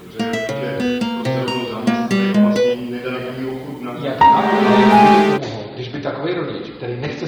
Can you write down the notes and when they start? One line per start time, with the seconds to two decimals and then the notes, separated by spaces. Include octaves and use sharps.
0.19 A#3
0.33 E5
0.49 C#3
0.80 B3
1.01 A#3
1.25 C3
1.48 A#5
1.87 A#3
2.11 G3
2.34 G#3
2.56 B4
4.21 G#3 A3 G4 A#5
4.91 G#5